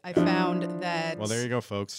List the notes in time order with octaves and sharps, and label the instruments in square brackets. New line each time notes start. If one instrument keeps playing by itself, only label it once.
[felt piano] F3 D4 E4